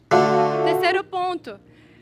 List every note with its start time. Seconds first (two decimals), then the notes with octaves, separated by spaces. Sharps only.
0.11 D3 A3 F4 F#4 A4